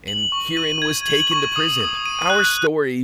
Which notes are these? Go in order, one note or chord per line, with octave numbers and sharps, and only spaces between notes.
F#7
C#6
D#7
G#6
F#7
C#6
D#6
D#6
D#7
F#6